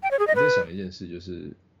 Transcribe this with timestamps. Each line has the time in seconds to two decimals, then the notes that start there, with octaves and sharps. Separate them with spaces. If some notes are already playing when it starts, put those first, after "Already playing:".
0.03 G5
0.11 C#5
0.19 G#4
0.27 D#5
0.35 B4